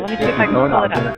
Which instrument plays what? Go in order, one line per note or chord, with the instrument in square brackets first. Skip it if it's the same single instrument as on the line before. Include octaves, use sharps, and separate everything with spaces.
[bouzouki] F3 G#5
[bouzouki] C#3 E3 C4 [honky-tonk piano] C#4 D5 D#5
[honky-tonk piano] D4 D#6
F6
[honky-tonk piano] C2 [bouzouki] C4 C#4 F5